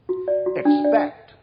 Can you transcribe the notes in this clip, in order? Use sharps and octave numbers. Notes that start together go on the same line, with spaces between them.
F#4
D5
F#4
D4
D5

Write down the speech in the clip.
expect